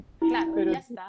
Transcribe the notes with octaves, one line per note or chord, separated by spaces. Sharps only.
E4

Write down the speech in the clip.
claro, Pero ya sí, está.